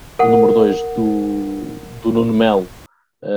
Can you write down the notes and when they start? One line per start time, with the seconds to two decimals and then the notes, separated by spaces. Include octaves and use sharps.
0.19 A#4 F#5